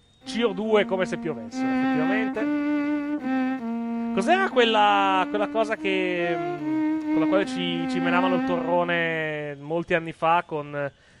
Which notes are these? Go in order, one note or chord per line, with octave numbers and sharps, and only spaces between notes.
C4
A#3
C4
D4
C4
A#3
C4
D4
D#4
F4
D#4
D#4
C4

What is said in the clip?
CO2 come se piovessero, effettivamente. Cos'era quella, quella cosa che. mh, con la quale ci, ci menavano il torrone molti anni fa con